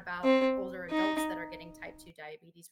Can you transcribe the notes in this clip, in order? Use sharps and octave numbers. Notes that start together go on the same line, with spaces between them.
C4
D#4